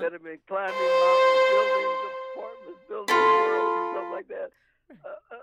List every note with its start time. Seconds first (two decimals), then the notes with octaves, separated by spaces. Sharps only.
0.74 C5
3.08 F4 A4 B5